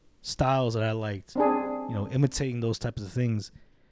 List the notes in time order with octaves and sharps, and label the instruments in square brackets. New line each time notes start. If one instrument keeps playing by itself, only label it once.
[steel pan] C4 D4 G#4